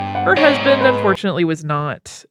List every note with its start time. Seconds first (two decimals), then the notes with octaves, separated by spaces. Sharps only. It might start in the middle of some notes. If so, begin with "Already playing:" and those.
Already playing: G2 G5
0.15 F#5
0.36 G#2 C#5
0.51 C#5
0.66 C5
0.81 B4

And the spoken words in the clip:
her husband, unfortunately, was not.